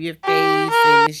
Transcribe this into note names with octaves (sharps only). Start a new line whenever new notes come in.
G4
A#4